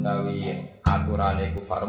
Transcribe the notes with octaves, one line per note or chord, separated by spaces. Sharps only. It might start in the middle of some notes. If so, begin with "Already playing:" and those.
Already playing: D3 F#3 B3
E2 D3 G#3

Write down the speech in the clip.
utawi aturane kufar